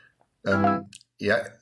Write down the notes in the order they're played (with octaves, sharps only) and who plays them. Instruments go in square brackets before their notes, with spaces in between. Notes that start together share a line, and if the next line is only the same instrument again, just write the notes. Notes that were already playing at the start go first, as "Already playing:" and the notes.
[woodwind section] E3 C4 E4 [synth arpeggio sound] F6
[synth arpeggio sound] F5 E6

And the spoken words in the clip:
Ähm, ja,